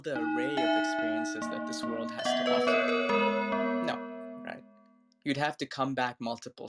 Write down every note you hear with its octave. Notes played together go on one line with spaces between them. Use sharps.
D#4
D#4 E5 G#5
D#4
A#3
A#3
E5
B3 D#5 F#5
B4 D#5
B3 A#4 C#5
A#4 C#5
G#3 A#4 C#5
B3